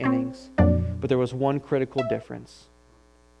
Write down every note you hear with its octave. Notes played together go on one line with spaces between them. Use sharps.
C4 C#5
F2 A#2 F#3 D4 D5
E5